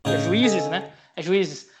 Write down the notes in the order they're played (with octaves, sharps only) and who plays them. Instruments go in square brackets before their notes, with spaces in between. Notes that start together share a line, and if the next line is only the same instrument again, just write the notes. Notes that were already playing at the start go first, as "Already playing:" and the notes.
[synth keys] A2 G6 [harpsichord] C#3 D#4 G#4
[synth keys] A4 D#5 G#5